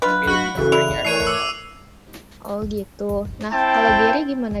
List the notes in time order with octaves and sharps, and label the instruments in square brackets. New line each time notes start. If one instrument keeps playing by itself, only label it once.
[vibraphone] F#3 D4 D#5 [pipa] F4 B4
[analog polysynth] F#4 F#5 B5 [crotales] F#6
[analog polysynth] C#3 E3 [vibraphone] C#4 F#4 A4
[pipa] E4 [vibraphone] D5 E5 [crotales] F7
[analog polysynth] E3 A3 C#5 [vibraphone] A#4 D5 [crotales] C7 D#7 F7
[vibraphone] D6 [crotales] E6
[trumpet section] C4 E4 G5 A5